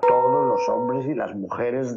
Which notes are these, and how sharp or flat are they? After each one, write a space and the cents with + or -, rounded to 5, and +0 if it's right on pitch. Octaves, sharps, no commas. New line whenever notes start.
B4 +0 A#5 -10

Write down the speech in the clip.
todos los hombres y las mujeres